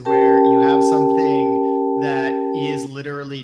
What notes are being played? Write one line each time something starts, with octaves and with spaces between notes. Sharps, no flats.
C#4 G4 A#4 G5 A5